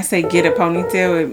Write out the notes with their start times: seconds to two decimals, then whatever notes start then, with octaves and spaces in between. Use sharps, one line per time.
0.24 A4
0.35 A#4
0.47 B4
0.76 A4
0.82 A#4
1.05 A#4